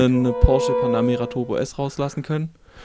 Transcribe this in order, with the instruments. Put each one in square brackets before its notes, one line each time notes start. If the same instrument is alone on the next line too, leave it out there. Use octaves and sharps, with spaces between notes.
[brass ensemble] A#3 B4